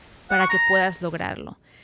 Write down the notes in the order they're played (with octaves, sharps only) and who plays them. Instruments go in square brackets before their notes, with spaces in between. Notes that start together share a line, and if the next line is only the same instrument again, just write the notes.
[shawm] F#5
C#6
A#5